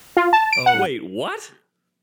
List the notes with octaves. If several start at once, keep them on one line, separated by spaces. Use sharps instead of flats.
F4
A5
D7
F#5